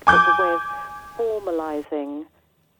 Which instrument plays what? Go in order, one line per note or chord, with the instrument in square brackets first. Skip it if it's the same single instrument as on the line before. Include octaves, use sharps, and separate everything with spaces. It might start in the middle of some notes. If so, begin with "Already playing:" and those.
[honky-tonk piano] G#5 D6 G6